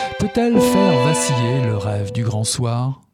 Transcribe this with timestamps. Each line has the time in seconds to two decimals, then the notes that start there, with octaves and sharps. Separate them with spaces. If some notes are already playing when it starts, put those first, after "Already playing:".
Already playing: G4 C5 G5
0.55 B3 E4 B4 D5 A5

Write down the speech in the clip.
peut-elle faire vaciller le rêve du grand soir?